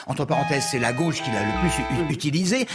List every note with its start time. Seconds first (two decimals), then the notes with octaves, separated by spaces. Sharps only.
0.31 E3 D#5 G#5
0.75 D#5
1.20 E4 A4 G5
1.54 B1 D#6 D#7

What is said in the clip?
Entre parenthèses, c'est la gauche qui l'a le plus mhm. utilisé.